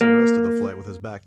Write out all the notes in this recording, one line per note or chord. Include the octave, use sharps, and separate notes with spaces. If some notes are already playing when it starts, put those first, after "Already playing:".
A#3